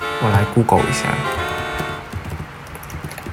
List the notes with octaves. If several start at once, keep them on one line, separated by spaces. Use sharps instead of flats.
C#4 D4 F4 A4
E3 F#3 A3
G#3 C4 F4 G4
A#2 D#4 F4 F#4 A4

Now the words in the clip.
我来 Google 一下。